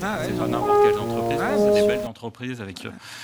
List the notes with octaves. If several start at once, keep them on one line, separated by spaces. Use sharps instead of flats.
B1
G#4
A#2
G#3